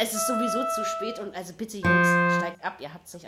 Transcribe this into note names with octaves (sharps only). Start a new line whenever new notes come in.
E5
F3 C5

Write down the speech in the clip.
Es ist sowieso zu spät und also bitte, Jungs, steigt ab, ihr habt es nicht